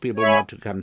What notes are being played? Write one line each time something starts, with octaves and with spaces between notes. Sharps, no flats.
C#5 E5 G#5 B5 C#6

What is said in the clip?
people not to come